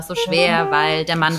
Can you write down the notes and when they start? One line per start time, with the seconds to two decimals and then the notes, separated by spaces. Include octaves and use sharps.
0.17 A#4
0.27 F#3
0.37 G4
0.47 A3
0.58 G4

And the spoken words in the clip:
es so schwer, weil der Mann